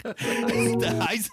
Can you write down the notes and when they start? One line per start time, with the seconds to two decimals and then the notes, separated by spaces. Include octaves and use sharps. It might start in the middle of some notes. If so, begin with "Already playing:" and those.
0.23 A#3 G#4 B4
0.55 A#2 F#4 A#4
0.74 F#4
0.85 A#2 E4 G#4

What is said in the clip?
der Hisense